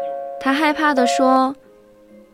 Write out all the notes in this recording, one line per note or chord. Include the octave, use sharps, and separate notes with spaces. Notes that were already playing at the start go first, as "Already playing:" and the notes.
Already playing: C#5 F5
C#5 F5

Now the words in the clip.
他害怕地说。